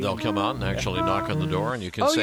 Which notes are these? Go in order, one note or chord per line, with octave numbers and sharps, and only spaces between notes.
D#4
B1
E4
D#3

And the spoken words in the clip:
They'll And- come out and actually knock on the door, and you can Oh, say,